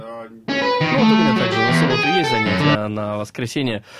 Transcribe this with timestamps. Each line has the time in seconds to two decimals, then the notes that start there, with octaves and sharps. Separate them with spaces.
0.49 C#4
0.62 B4
0.81 D#3
0.98 A3
1.36 F#3
1.52 G4
1.68 E2
1.90 G#4
2.03 G5
2.24 A4
2.46 F#2
2.60 D3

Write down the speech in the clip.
А, нет. Ну, вот у меня также на субботу есть занятия, а на воскресенье